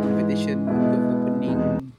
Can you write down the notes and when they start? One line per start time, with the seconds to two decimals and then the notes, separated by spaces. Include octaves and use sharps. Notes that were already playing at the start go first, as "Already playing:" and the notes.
Already playing: G#2 E3 G#3
0.67 B2 G#3 B3 E4
1.47 E2 B2 G#3 D#4